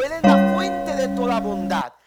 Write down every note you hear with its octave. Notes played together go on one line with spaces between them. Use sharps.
G3 C#4 C#5 F5